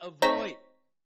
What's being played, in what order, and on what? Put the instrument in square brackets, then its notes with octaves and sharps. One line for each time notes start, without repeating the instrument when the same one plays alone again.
[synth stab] C4 D#4 C#5 A#5 B6